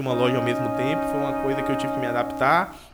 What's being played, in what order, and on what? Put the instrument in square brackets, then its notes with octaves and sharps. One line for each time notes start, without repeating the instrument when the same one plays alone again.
[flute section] C#4 D#4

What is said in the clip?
uma loja ao mesmo tempo. Foi uma coisa que eu tive que me adaptar,